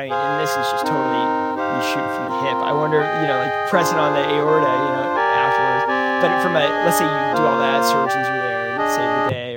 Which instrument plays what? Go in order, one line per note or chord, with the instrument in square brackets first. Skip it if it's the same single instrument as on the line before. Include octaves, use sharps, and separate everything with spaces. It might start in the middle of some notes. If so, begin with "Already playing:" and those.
[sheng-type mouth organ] G#4 C5 F5 G#5
C4 D#4 A#4
D#4 G4 C5 F5
C4 F4 A#4
G#4 D#5 G5
D4 F4 G#4 C5
D4 F4 C5
G4 A#4 D5 G#5
C4 G4 D5 G#5
D4 G#4 D#5 G#5
A#3 F4 C5 F5
G4 D5 G5
D4 G#4 D#5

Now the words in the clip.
I mean, and this is just totally me shooting from the hip. I wonder, you know, like press it on the aorta, you know, afterwards. But from a, let's say you do all that, surgeons are there and save the day,